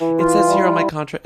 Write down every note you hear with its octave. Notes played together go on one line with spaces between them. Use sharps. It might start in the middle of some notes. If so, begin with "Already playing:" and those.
Already playing: E3 E4
F4
G3 E4